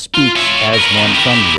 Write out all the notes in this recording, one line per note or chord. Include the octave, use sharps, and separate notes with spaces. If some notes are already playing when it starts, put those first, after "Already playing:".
F4
C#5 E5
A#4 B4
F2 D#3
E4 G4